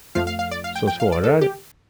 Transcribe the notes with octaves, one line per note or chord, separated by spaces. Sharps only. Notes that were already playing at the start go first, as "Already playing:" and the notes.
F2 F3 A3 F5
F5
F5
D5
F5
G5
G5
F5
D5
A4
G4